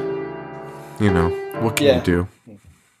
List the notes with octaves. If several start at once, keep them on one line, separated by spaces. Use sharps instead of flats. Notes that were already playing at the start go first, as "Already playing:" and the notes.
Already playing: D2 C#3 E3 G4
G4
G2 D3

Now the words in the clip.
you know what can Yeah. you do?